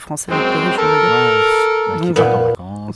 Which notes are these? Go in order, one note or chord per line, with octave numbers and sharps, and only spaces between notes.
F#2 G#3 C4
A4 A#4
A#2 B3